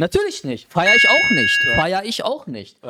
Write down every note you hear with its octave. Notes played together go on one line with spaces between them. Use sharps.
G#6 C#7 F7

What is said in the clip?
Natürlich nicht. Feier ich auch nicht. Feier ich auch nicht.